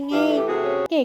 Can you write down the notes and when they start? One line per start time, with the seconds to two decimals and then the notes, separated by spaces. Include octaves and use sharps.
0.11 E3 F4 G4
0.27 A3
0.35 G4
0.45 C3 F#4 G#4
0.62 C#4